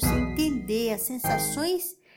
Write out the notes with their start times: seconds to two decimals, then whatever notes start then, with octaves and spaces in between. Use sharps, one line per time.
0.02 B1 E2 B2 D#6 B6 C7
1.24 G#1 G#2 D#3 G5 C7